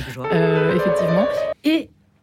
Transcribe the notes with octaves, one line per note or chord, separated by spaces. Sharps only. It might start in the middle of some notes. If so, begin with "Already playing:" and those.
A4
G#4
A4
B4
C5
D5
C#5
D#5
D5
C#5
D#5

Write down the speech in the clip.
euh, effectivement. Et